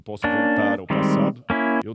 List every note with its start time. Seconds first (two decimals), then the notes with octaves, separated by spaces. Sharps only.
0.24 A#3 C#4 D4
0.90 D#3 G3 G#3 C4
1.50 A#3 C#4 E4